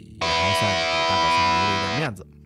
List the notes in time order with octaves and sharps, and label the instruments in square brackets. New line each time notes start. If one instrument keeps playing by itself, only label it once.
[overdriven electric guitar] B3 E4